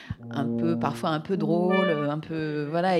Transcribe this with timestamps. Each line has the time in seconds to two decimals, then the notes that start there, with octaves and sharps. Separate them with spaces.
0.20 A#2
1.33 G#3
1.69 D5